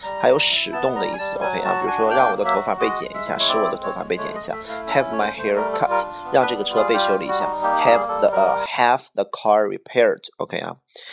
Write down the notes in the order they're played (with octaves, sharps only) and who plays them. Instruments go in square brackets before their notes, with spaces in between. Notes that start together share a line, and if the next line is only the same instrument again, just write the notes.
[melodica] G3 A#5
G3
E4
B3 A5
G3 A#5
G#5
G3 A5
F#3 G#5
F#4 A5
D4 G#5
A#3 G5
F#3
E5
F#4
G#3 D#5
G#3
E5
E4
C#5
C4 D5
G#3
C#5
G#3
A3 C#5
D#5
A3
E5
E4
F5
C#4 E5
A3 C#5
C5
A3
C5
G3 A#4
A4
F4
A#4
D4
B3
B4
G3
F4
G#4
G3 G4
G3
F#4
D#4
A#3 G4
G3 G#4
G3 A4
F#3 A#4